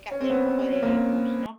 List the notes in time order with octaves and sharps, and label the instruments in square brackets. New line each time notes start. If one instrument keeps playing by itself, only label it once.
[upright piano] C#4
C4
B3 C#4
C#4
A#3 C4